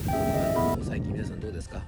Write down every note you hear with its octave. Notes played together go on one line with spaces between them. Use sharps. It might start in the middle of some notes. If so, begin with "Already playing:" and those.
G5
C#4 G#4 E5
D#5
E5
B3 E4 G#4 B5